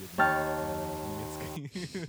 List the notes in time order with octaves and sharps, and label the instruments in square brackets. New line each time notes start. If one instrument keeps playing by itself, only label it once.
[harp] D#2 C#5 G5 A5 F6